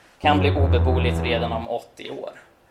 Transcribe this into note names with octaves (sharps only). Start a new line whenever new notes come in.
F#2
E2
E2
E2